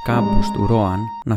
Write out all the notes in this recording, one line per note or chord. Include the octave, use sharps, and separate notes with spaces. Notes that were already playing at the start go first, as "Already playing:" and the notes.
Already playing: A#5
G3
G#3